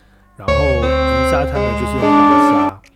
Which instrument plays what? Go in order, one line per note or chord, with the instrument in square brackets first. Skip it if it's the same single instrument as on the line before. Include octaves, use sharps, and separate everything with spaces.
[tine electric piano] D2 [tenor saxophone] C#5
[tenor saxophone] C4
G#3
[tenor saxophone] G#3 [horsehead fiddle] D4
[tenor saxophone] C#4